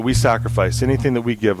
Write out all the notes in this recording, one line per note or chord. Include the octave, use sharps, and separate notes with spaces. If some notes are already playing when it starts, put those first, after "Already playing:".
D2 A#2